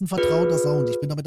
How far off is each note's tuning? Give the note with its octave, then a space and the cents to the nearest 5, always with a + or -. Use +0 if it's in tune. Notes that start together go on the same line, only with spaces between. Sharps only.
F4 +35 G#4 +0 B4 +0